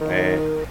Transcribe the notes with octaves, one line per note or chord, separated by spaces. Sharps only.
D#3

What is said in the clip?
Eh,